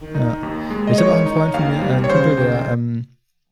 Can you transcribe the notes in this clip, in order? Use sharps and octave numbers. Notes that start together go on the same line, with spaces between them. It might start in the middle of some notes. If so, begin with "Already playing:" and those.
Already playing: D#3
D#4
D#2
G#3
D#5
D#3 C#5
D#4
D#2 F5
G3
C#5
C#3 C5
D#2